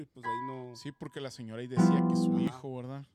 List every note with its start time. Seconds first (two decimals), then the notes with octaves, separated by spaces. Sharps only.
0.23 B5 G#6 B6
1.76 F3 G3 B3 E4 F4